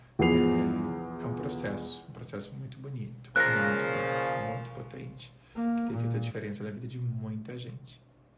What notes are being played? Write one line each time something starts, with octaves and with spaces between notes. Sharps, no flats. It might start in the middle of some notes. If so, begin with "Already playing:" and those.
E2 F3 B3 G#4 C7 F7
A#2 C#3 F3 A#4 A#5 F#6
A#3
A#2